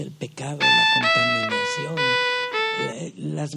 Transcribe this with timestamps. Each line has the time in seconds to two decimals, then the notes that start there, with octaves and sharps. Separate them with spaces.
0.61 A5
1.03 E5
1.51 B4
1.97 B4
2.53 A4